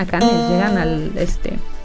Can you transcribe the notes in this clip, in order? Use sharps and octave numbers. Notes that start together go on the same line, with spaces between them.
A#3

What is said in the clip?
a Cannes, llegan al, este,